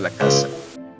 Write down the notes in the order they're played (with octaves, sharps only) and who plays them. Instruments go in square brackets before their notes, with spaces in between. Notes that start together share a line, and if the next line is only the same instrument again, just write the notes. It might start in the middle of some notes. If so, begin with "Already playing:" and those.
[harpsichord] C#2